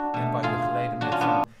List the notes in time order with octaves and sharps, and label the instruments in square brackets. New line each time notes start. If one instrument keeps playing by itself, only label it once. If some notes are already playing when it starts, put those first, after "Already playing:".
Already playing: [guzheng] D4 F#4
B2 A3
F4 G#4
D4 F#4
C#4 F4
B3 D4